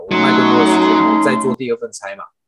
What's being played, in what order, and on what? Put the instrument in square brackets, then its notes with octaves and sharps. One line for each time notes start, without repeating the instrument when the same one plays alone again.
[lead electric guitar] F#3 [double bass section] A3 [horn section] C#4 C6 [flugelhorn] D#4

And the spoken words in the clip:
我卖更多的时间呢，我再做第二份差嘛。